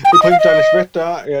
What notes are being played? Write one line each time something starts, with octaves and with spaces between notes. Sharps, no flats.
G5
D#6
D#5
F5
D#5